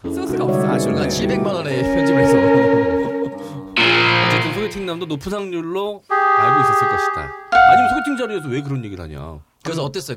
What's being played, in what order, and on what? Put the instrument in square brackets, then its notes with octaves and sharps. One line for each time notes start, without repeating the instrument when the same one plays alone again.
[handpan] C#4 E4 G#4 A4
C3 G#3 D#4 F#4
D3 G3 C#5 D5 E5
C4 D#4 G#4 A#4 B4
G3 D#4 E4 F#4 G4 A#4
[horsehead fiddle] C#4 A#4
[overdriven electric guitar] A#2 F3
[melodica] G4 G#4
[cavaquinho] F5 F#5